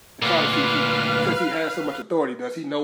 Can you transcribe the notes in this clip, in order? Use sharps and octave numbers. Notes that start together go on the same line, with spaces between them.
D2 A#2 B4 F5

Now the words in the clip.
They're trying to see if he since he has so much authority, does he know